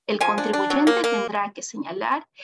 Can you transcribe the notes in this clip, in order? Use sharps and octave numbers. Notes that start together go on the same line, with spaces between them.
F3 G#5
D4
D4
F#3
A#3
A#3